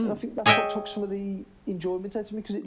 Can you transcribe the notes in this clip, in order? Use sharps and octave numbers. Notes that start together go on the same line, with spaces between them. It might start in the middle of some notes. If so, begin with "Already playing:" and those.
G#4 C#5 D#5 E5 G5 G#5